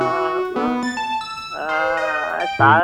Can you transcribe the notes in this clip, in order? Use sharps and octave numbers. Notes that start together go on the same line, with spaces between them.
F#4
B3
A6
A5
E6
C5
D#5
G5
A2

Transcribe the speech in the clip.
Ừ. Ờ, sợ